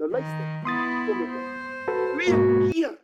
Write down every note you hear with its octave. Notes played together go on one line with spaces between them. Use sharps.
D#3
B3 E4 C6 D#6 A6
C5
F#4 A4 B4
G#2 B2 A#3 F#4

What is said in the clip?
Nou luister, hier kom dit nou. Twee keer